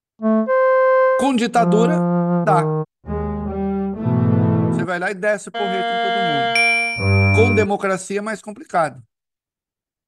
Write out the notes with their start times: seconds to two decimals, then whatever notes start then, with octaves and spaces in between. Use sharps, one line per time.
0.22 A3
0.48 C5
1.52 F3
2.45 D#3
3.05 D#2 G#3
3.46 G3
3.96 G#2 B2 E3 A3
5.55 A#3
6.55 D7
6.99 G2